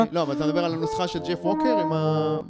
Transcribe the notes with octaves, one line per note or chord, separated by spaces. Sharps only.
D4
A4
F2
D#4
D#3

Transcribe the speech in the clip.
אוקיי. לא, אבל אתה מדבר על הנוסחה של ג'ף ווקר עם ה...